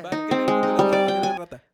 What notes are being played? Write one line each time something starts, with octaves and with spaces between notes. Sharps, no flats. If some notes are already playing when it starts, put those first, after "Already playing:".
D#4
C4
G#3
D#4
G3
D5
G5
G#5